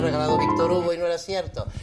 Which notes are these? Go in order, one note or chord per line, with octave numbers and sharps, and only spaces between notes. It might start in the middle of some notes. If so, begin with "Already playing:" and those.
Already playing: E2 C3 E3
G#2 F3 A5
B5
C6
E6
F3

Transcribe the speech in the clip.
regalado Víctor Hugo y no era cierto.